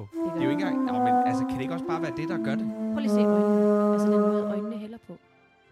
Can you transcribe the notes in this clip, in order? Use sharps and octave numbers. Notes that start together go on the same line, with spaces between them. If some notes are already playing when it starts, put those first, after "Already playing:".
E4
D4
C4
B3
C4
C4
F4
E4
A3
A3
G#3